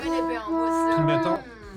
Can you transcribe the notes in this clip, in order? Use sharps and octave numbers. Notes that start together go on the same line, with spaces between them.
E4
E4